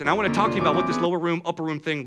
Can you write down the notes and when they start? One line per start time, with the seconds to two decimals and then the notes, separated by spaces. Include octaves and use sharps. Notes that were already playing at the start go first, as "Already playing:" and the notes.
0.04 F2
0.24 D3 A#3 C#4 D4
0.44 C3 D4 F4
0.58 F#2 G#5 D6
0.73 E3 C4 D6
0.90 E3 B3 G#4 B4